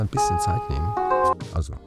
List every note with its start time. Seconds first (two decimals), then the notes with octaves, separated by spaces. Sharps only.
0.17 G#4
0.97 F#4
1.10 C5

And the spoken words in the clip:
ein bisschen Zeit nehmen. Also